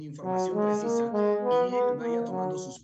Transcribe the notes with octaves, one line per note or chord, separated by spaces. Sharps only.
F#3
G#3
A#3
G#3
B3
B3
A#3
F#3